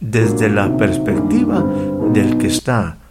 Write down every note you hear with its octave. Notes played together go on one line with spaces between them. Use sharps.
A#2 F#3 A#3 D4
C3 D#3 F#3
F#2 D#3 G3 A#3 D4
G2 D3 G3 C4
B2 F#3 B3 D#4